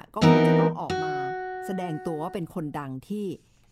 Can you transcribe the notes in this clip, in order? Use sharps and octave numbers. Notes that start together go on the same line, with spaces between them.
E3 B3 C4 D#4 F#4 A#4
F#4